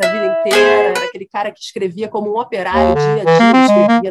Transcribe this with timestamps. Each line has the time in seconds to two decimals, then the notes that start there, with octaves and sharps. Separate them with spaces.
0.03 E4
0.51 B3 G#4 C5
0.95 B4
2.73 D#2
2.95 D3
3.25 E3
3.40 A#3
3.53 C4
3.68 G#3
3.88 A#3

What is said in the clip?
a vida inteira, era aquele cara que escrevia como um operário, dia a dia ele escrevia